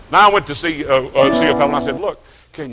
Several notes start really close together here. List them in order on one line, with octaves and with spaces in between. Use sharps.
D5 C#4 E4 B3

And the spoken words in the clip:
Now I went to see, uh, uh, see a fellow and I said, Look, can